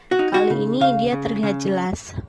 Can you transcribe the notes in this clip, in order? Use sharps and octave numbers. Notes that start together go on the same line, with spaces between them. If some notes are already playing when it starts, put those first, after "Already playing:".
F#4
D#4
F#4
C#3
C#3 F5
C#3
C#3